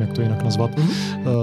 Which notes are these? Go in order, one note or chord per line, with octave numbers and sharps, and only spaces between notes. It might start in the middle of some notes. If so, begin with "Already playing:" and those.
Already playing: G2 D3 G3 G5
G5
G2 D3 G3 A5